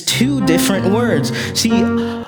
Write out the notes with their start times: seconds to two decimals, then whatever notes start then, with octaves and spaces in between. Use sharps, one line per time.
0.08 C2 C3
0.40 D2 C3 C4
0.73 A#1 A2 A#3
1.06 D2 C3
1.38 G1 F#2
1.70 F#1 F#2 A#3